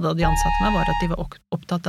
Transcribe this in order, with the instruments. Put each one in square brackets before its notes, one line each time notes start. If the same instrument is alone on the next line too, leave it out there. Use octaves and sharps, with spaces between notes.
[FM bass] D1 [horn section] G#5 [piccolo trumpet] A#5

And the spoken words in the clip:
da de ansatte meg, var at de var opptatt